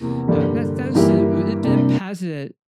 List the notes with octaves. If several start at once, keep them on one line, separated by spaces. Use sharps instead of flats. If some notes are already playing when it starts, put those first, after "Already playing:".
Already playing: E2 C3 E3 A#3
G2 D3 G3 A#3
G2 E3 A#3 E4 G4
C3 G3 A#3 D4